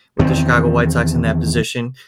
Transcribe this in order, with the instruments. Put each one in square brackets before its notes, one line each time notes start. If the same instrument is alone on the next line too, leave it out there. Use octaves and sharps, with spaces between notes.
[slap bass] E2 D#3 C4